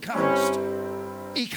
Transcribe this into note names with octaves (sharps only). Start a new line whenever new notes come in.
G1 G2 G3 C4 C#4 E4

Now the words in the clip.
kannst. Ich